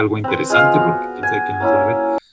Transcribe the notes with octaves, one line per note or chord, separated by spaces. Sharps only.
C4 B4
G#3 F4 F5
B3 F#4
G#5
A#3 C#4 E4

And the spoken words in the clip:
algo interesante, porque quién sabe quién los va a ver.